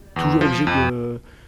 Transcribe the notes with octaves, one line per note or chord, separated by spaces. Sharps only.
E2
F3
F2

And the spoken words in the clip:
toujours obligé de,